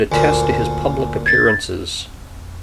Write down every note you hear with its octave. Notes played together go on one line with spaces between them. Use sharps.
D2 A#2 A#3 G#5
G#6 A6